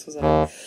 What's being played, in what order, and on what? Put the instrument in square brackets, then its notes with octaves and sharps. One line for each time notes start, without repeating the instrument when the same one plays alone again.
[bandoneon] D#2